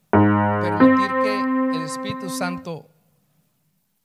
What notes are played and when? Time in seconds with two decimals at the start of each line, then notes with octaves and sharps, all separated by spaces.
0.13 G#2
0.80 C4